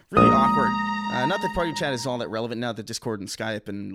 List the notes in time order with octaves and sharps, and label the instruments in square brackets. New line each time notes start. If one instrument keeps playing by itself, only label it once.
[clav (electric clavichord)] A#1 [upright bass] G#3 [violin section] A#5 [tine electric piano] D#6